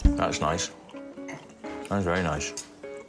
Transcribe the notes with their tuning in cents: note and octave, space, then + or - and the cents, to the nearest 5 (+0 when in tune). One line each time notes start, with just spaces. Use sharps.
D4 -40